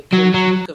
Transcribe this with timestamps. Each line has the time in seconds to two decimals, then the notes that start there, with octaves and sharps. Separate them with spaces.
0.13 F#3
0.34 F#3